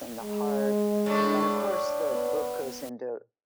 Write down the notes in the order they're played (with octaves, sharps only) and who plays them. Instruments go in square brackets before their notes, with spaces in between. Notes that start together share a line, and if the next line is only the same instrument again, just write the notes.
[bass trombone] G#3
[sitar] A2 D4
[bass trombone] B3